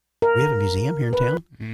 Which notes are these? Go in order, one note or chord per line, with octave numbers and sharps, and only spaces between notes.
A#4
B4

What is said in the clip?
"We have a museum here in town."